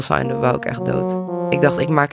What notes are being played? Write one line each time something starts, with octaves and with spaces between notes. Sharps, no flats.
A#3
F#3
F3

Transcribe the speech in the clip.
signde, wou ik echt dood. ik dacht, ik maak